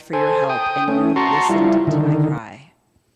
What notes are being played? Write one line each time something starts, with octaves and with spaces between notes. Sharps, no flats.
A4 C5 G#5
G5 D#6
A3 C#4
F#4 A5 A#5 C6 C#6
G3 E4 F4
D3 D#3